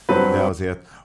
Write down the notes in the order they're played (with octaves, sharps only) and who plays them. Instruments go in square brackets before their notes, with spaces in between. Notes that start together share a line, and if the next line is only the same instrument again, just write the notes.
[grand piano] G2 F#3 C4 B4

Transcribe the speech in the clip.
de azért